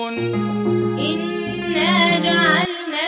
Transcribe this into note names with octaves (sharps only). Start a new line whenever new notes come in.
A#2 A#4
G#3 G#4
G#3 G#4
A#2 G#4
G#3
F3
G#3
G#3
C2
G#3 F4
G#3
G3
G#3
F3 D#4
G3
G3